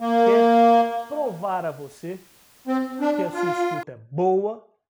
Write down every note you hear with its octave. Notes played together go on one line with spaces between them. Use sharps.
A#3
C4
D4
F4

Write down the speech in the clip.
quer provar a você que a sua escuta é boa